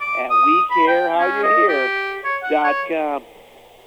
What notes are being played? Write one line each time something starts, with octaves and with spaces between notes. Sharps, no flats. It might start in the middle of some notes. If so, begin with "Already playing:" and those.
D6
D#6
B5
G5
C#4
D#5
G4
C#5
F#5
C#5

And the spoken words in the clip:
at WeCareHowYouHear.com.